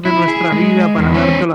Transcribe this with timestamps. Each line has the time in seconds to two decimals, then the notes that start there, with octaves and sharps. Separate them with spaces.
0.05 E4
0.28 G#4
0.52 G#3
0.98 E2
1.14 C4 C#5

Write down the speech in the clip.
de nuestra vida para dártelo